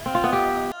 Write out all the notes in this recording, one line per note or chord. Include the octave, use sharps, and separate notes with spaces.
C4
F4
B3
G4